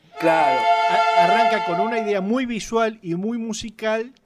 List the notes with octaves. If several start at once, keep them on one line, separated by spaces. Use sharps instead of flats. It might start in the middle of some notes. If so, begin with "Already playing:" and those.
A4 F5